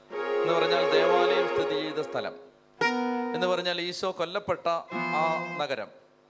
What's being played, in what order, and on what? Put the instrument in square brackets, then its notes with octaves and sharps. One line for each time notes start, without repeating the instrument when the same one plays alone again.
[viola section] C4 F4 G#4 A#4 C#5
[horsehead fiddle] B3 [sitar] A#4
[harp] E3 F3 B3 [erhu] C5